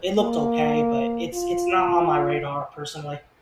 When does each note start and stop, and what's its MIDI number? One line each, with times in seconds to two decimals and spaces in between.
0.18 1.26 58
1.34 2.41 65